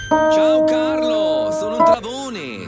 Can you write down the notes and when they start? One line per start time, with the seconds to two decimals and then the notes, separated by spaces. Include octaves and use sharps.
0.11 D#4
1.80 E4